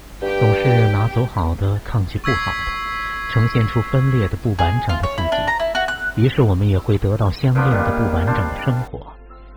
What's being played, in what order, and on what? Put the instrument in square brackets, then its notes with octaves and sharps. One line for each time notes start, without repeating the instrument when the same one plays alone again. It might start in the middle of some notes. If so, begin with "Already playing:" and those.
[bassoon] G2 [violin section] G4 G5
[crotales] C#6 E6 G#6 B6 C7
[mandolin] G#4
F4
C#5
E4
D4
A#5
E4
F#4
F#6
[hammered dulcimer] A#2 F3 B3 D4
A#2 D#3 G3
D4 C5 A5